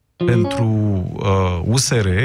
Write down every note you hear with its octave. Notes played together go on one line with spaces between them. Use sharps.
F3
F3
C#4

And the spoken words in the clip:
pentru uh, USR